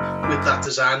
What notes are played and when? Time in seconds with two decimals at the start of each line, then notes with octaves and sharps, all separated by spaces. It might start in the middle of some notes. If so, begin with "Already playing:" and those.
Already playing: F#1
0.23 F#2 D6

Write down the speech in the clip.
with that design.